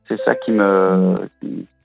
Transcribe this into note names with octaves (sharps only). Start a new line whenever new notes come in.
C5
F#3